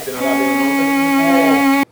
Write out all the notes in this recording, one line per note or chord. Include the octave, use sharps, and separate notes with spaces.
C#4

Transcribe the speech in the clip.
se nadar bem ou não, não fazia tanta diferença.